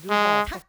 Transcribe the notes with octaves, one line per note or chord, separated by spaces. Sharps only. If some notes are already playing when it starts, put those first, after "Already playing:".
G#3